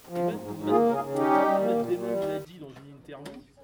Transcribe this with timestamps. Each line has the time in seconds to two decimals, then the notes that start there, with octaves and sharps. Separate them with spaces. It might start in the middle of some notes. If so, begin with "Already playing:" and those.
0.09 F3
0.25 G#2
0.40 G#2
0.55 G#2
0.70 A#3 F4 G#4
0.86 C#3 A#4
0.93 F4 G#4
1.00 C#3
1.15 C#4 D#4 G4
1.31 G3
1.46 G3
1.61 A#3
1.76 A#2
1.93 A#2
2.07 G3